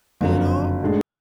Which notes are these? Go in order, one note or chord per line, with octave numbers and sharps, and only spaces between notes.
F#1 F2 D3 F#3
A2 G#3 D4